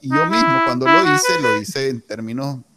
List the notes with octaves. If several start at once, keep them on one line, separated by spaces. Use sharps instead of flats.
D#4
E4
E4
F#4
B4
B4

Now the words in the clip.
Y yo mismo cuando lo hice, lo hice en términos,